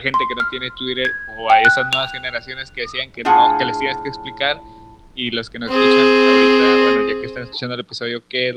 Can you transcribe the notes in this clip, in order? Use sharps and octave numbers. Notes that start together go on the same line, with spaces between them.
C6
F6
G#6
G5
F#6
F7
A2 D4 F4 G#4 F#5 G#5
C4 G#4